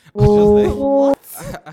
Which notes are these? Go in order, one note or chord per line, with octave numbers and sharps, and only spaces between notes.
G#3
C#4